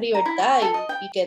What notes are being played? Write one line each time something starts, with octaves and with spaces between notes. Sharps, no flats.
A#5
E4
C#6
A4
D#5
G5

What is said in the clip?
libertad y, que